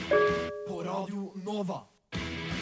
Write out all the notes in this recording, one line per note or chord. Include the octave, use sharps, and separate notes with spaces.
G#4 D5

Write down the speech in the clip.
På Radio Nova.